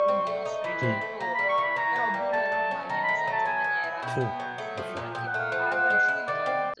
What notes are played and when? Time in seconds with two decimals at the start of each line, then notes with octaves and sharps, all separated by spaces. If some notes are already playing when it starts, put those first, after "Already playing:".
Already playing: G3 C#6
0.08 C4
0.27 A3
0.45 D#4
0.64 E3 B5
0.83 C4
1.01 A3
1.20 A#3 A#5
1.35 G3 B5
1.49 C#6
1.58 E3
1.63 B5
1.76 E3 A#5
1.96 A#3
2.14 G3
2.33 A3 A5
2.52 F#3
2.71 C#4
2.89 D#3 A#5
3.03 B5
3.08 A3
3.18 A#5
3.27 F#3
3.32 A5
3.45 B3 G#5
3.64 F#3
3.84 E4
4.02 B2 G5
4.21 B3
4.40 F#3
4.58 A3
4.77 F3
4.97 A#2
5.15 A#2 G5
5.27 F#5
5.34 A3 F5
5.51 F3 F#5
5.71 C4 F#5
5.90 G#3
6.08 E4
6.28 D#3 D5
6.46 C4